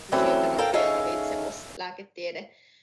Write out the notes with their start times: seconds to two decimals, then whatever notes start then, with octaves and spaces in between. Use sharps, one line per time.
0.12 E3 F#3 G3 A3 C4 C#4
0.58 A4 A#4 F5 G5
0.73 C#4 D#4 G#4 A4 E5 F5